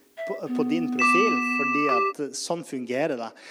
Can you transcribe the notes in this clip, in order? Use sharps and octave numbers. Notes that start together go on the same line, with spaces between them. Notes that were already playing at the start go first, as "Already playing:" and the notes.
E5
B3
D6 B6 E7
G4 D6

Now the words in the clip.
på, på din, profil, fordi at sånn fungerer det.